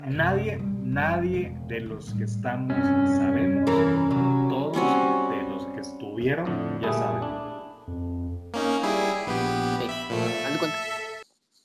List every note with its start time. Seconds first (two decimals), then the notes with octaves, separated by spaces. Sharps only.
0.12 C2 F#2
0.56 B2 G3
0.92 F#1 F2
1.33 E1 G#3
1.86 D#3 D#4
2.07 A2 G3
2.70 F1 G2 C4 C#4
3.67 E3 A#4
4.11 C3 F#3
4.73 G3 C4 C#4 F#4
6.45 F2 A2 D3
6.83 A#2 G3 A3 E4 G#4
7.22 D4
7.87 F2
8.54 A#3 C#4 D#4
8.83 G3 E4 G#4
9.26 A#1 B3 G4
9.89 E5 B5
10.09 A#2 F3 A3
10.27 A4 E5